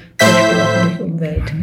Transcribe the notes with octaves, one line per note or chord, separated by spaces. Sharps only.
A2 C5 E5 G6 B6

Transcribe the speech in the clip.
zerstören durch Umwelt.